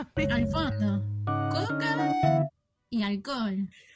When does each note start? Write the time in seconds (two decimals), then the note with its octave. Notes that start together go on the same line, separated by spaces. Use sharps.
0.17 F#1 D2 G#3 C#5
0.69 G#2
1.27 C#3 D#4 F#5 D6
1.70 D3 C#4 D#4 F6
1.98 D4 E4 F#5
2.23 D3 E3 B3 E4 E5 F5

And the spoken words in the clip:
Al fondo, coca y alcohol.